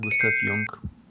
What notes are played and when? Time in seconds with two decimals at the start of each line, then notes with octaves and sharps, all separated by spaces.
0.03 D#7
0.11 C#7
0.19 G6 C7